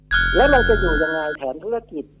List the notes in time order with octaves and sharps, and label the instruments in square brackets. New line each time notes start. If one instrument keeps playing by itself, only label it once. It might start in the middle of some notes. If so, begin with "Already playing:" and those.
[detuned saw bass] F1 [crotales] F6 F#6 G#6